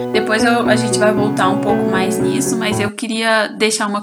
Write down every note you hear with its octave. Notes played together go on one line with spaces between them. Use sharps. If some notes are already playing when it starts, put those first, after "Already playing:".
Already playing: B2 B3 B4
F#4
B3
B2
F#3
C#3
C#4
A3
F#3
C#3
F#3
A2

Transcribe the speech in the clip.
Depois eu, a gente vai voltar um pouco mais nisso, mas eu queria deixar uma